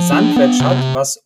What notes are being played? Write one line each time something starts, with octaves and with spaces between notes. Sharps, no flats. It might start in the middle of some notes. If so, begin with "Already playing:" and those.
Already playing: F3
D4
B3
C3